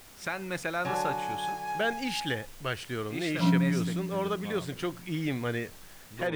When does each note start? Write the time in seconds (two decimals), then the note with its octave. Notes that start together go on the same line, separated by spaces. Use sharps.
0.85 D3 F#3 G#5
3.39 F3 G3 C#4 D4